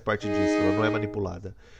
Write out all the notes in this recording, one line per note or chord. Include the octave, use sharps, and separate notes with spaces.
D#4 G#4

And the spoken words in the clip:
parte disso, ela não é manipulada.